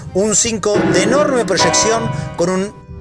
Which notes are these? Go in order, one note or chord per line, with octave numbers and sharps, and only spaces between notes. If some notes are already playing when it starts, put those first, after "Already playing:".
G2 C3 D#3 E3 F#3
D#4 B4 C#5 F#5 G5 B5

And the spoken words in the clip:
Un 5 de enorme proyección con un